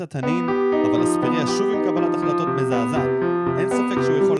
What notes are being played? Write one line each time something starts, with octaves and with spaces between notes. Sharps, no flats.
B3
G4
D#4
F3
B3
G4
D#4
F3
F3
C3
B3
C3
F3
C3
B3
C3
G3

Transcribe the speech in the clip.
התנין, אבל אספריה שוב עם קבלת החלטות מזעזעת. אין ספק שהוא יכול